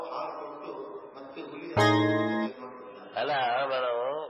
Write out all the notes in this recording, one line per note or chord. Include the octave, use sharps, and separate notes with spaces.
A2 D#4 G#4 C6 G#6 A#6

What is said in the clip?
అలా మనం